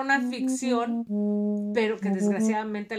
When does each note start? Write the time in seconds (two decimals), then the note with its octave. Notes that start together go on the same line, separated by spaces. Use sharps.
0.15 B3
0.38 C4
0.62 B3
0.85 A#3
1.08 G#3
2.01 G3
2.19 G#3
2.37 A3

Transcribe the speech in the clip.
una ficción, pero que desgraciadamente